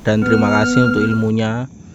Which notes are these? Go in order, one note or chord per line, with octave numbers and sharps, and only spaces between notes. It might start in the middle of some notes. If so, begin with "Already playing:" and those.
B3 F6